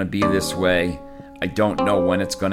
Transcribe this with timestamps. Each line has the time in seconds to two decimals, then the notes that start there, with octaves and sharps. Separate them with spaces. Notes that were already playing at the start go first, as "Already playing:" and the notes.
0.22 D#2 D5
0.41 C#4
1.78 C4 C5 B5 D6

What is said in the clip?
to be this way. I don't know when it's going